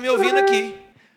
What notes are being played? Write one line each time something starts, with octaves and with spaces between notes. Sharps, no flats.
A#4
G4
F#4
G4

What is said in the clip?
me ouvindo aqui,